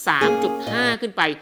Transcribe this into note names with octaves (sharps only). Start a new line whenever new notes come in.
A#3 C#4 G#4
A#2 D#5